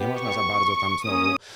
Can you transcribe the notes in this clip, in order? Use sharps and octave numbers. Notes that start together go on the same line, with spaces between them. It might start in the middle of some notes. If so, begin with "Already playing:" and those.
Already playing: B3 G4
C#6
A#3 C#4 D#6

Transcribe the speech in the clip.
Nie można za bardzo tam znowu